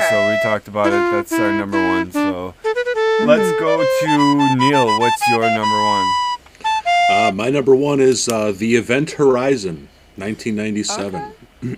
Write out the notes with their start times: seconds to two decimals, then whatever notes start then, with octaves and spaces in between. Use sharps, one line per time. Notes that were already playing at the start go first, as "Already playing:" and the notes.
Already playing: E5
0.84 E4
0.91 F4
1.31 E4
1.72 E4
2.14 D4
2.64 A4
2.75 B4
2.85 B4
2.95 A4
3.37 A4
3.66 D5
3.78 C5
4.07 A5
4.18 B5
4.39 A5
4.59 B5
4.73 A5
4.87 B5
5.00 A5
5.21 G#5
5.41 F5
5.62 B5
6.64 A5
6.85 F5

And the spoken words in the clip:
Okay. So we talked about it. That's our number one. So let's go to Neil. What's your number one? Uh, my number one is uh, The Event Horizon, 1997.